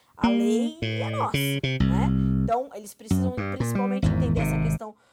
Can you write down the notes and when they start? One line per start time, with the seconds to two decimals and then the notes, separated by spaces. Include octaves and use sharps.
0.24 A#3
0.82 A2
1.34 C#3
1.63 C3
1.80 C2
3.10 F#2
3.37 G2
3.60 A#2
3.75 G3
4.02 G#1 E2 G#2
4.36 G#1 C3